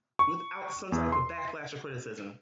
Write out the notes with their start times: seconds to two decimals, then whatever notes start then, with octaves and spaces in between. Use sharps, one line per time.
0.19 C#6
0.92 E2
1.12 C6